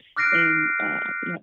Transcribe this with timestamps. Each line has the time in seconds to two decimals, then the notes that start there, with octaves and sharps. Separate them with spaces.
0.17 D6 F6 F#6 A#6 C7 D7